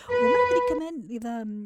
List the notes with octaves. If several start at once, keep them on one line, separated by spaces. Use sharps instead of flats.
B4